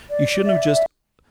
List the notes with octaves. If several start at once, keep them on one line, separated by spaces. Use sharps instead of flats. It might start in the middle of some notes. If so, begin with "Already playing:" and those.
D5
D5
E5